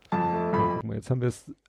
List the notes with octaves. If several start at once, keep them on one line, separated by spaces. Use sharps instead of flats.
F2 A5
A3
F2 B5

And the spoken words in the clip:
Ja, guck mal, jetzt haben wir es